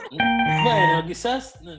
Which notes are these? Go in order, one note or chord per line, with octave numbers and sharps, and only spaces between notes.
A#3 G5
G5
D#3
A#5
D#3
A#5